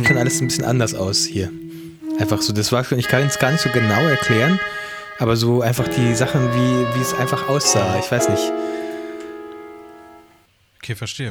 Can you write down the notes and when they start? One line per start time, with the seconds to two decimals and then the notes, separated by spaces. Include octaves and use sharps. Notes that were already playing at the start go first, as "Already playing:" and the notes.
0.06 D#3 E3 E4 B6
2.01 D#4
3.03 G#4 D#5
5.77 B1 E3 G#4 D5
6.31 C#5
6.96 C3 F3 G4
7.63 C4 E4 F#4 G#4 C5 C#5 A#5 E7
8.17 A#3 E4 F4 G#4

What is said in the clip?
hm. schon alles ein bisschen anders aus hier. Einfach so, das war schon, ich kann es gar nicht so genau erklären, aber so einfach die Sachen, wie, wie es einfach aussah. Ich weiß nicht. Okay, verstehe.